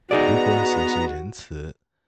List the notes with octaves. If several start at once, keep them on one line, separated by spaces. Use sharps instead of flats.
B3 D#4 F#4 G#4 D5 A#5